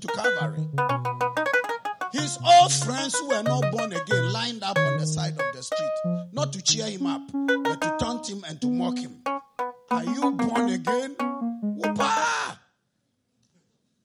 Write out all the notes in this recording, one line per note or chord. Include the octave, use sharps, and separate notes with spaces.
A#4
B4
D#3
D#3
C#3
B3
B2 C#4
B3
B3
D#4
C#5
B4
G#4
A#4
G#4
F#4
C#3 F4
B2
C#3
F4
D#4
B4
C#5
C#3 D#5
D#5
D#5
C#5
B2 B4
D#3 C#5
C#3
D#3
C#5
D#5
F3
C#3
D#3
C#4
C#4
B4
A#4
D#4
B3
C#4
B3
A#3 B3
B3 C#4
B3 C#4
A#3 B3
A#3 B3
B3
B3 C#4
A#3
G#3
G#3 D#4
C#4
D#4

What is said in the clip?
to Calvary. His old friends who were not born again lined up on the side of the street, not to cheer him up, but to taunt him and to mock him. Are you born again? Whoopa!